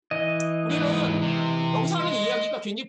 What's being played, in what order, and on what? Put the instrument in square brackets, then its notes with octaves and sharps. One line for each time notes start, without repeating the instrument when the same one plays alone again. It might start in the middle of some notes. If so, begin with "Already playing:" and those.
[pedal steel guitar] E3 D#5
[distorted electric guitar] G#2 B4
C3
D#5 C6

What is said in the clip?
우리는 여기서 하는 이야기가 굉장히